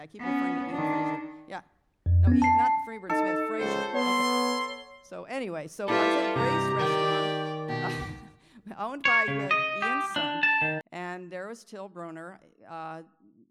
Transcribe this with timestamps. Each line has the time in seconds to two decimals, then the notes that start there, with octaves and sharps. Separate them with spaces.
0.20 B3 C#4
0.71 D#3 D4
2.06 F2
2.27 B3 C#4
2.42 A5 C7
3.10 D#4 A4
3.59 C#2 C5
3.94 B3 C#5 C6
5.88 G3 E4 F4 G4 A4 B4 E5
6.36 G2 C3 G4 A#5
6.79 D#3 A#4 D5 G5
7.68 B2 G4
9.05 C#5
9.28 C#3
9.51 D#5
9.82 G4
10.16 D4
10.43 A5
10.62 D#3